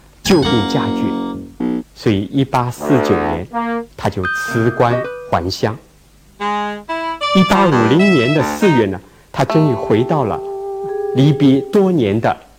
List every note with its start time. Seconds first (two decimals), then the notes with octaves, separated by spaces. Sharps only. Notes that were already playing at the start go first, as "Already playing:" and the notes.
0.26 G#5
0.43 F#1 A#3 F#5
1.60 B1
2.79 D2
3.53 A#3
4.24 D#6 G6
4.48 C3 A#3
4.90 F#4 G4 D#5
5.04 B4
6.40 G#3
6.89 E4
7.21 D5
7.54 F3
7.71 G2
8.00 E5
8.38 D2
8.60 D#4
9.50 A3 G4
10.89 G#4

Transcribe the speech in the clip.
旧病加剧，所以一八四九年他就辞官还乡。一八五零年的四月呢，他终于回到了离别多年的